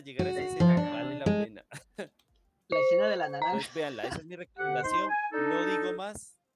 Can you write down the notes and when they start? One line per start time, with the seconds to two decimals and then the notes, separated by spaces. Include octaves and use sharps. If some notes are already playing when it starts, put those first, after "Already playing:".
0.19 F#4
0.60 F3
0.77 D4
1.26 G#3
2.72 C5
3.42 A#5
4.58 D2 D3 G4 F#5
4.83 D#4 C5 C6
5.09 G#5
5.33 D4 D#4 A4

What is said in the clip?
llegar a esa escena vale la pena. La escena de la naranja. Entonces, véanla, esa es mi recomendación. No digo más,